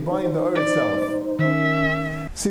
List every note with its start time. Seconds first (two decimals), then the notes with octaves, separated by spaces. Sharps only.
0.12 D#4 C5
0.55 D5
1.39 D#3 C#4 E5